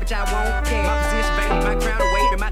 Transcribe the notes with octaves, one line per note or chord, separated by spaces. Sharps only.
G3 F#5
D4
E3 B3 G4
C#5 B5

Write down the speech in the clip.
bitch, I won't care. My position vacant, my crown away. And my